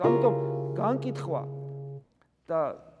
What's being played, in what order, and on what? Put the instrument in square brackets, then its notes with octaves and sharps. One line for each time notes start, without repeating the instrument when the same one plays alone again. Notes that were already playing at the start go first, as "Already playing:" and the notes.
[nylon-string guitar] C#3 E4 F4 G4 A#4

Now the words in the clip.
ამიტომ განგკითხვა და